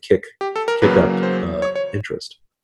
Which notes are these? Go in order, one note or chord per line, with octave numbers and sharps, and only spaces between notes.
G4
A4
A#4
E2 C#3 F#3 A#3 B4
C5
C#5
C#5